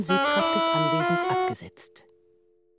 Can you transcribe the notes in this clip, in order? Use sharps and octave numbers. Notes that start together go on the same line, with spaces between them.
C#4
D4
E4
F4
F#4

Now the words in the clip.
Südtrakt des Anwesens abgesetzt.